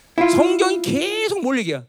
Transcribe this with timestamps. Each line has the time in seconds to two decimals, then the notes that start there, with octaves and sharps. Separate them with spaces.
0.18 E4 F4